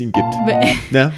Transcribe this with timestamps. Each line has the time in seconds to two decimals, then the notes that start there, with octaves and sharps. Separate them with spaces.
0.14 A#2 F5 A5
0.31 A#2
0.39 F5
0.49 A#2 D#5 F#5